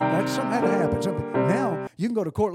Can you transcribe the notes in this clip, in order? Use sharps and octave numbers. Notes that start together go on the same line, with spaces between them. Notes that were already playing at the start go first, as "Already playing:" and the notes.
Already playing: C3 D#3 G3 C4 G5 A#5
D3 G3 A#3
C3 G3 C4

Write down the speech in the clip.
That something had to happen. Something. Now you can go to court.